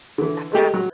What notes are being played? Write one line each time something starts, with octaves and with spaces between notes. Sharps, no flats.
D3 E3
G#3 A3 G4
F#3